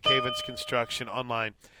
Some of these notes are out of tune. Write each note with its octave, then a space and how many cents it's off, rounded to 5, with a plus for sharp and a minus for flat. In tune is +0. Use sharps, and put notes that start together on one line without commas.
D#5 -30